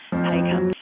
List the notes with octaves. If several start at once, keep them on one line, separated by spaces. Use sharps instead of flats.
F2 F3
F2 F3
F#3